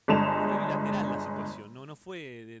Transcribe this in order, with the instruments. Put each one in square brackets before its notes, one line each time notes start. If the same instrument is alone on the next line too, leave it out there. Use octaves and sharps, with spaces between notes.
[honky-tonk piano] G1 G#3 D4 A5 E7 F7